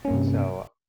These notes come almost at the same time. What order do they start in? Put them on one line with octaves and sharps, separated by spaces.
C#4 A#3 G2 C3